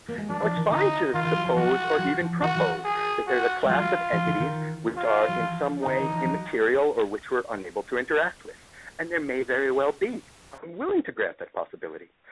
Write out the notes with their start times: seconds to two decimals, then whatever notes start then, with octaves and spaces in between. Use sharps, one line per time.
0.08 A#3
0.18 G#3
0.29 F#3 D4
0.43 F3
0.57 D#3
0.71 D3 D#4
1.14 D#3 F4
1.25 D#3
1.35 F#3
1.46 F3
1.57 F#3 F#4
1.98 F#3
2.21 F3
2.42 D#3 F#4
2.56 F#3
2.84 G#4
3.27 F#4
3.65 G#3
3.69 F#3 F4
4.12 F3
4.27 D3
4.40 D#3
4.97 F4
5.28 F#3
5.39 F3
5.82 D3 D#4
5.99 D#3
6.12 F3
6.25 F#3